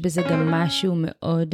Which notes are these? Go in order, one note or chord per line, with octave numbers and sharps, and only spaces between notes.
C#5
C#4
C4
A#3
C#4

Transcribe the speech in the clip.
בזה גם משהו מאוד